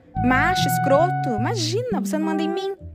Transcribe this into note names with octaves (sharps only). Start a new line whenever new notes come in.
A1 G#2 F#5
B2 E3 F3
C#3
A#2
G3
G4